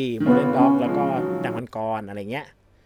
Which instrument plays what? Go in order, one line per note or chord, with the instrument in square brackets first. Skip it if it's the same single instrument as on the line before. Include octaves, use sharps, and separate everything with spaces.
[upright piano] D#3
[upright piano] A#2 C#3 [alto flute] B3
[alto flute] C#4
[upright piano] F3 G#3
D#3 F#3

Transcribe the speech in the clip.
Modern Dog แล้วก็ ดังพันกรอะไรเงี้ย